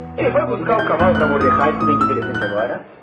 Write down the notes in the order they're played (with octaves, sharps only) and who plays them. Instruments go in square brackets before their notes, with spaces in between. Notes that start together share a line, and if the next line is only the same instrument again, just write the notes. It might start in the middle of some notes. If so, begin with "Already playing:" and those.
Already playing: [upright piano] E2 B3
B2
E3
G6
A1 F#6
F#6
F6
A1 D#6
D6
C#6
A2 D#6
E6
F#3 F#6
F#6
G6
G6